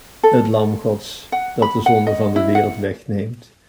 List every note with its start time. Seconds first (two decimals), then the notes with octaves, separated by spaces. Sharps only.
0.23 A4
1.32 F#5
1.62 B5
1.86 F#5
2.07 D#5
2.36 E4
2.55 F#5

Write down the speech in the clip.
Het lam Gods dat de zonde van de wereld wegneemt.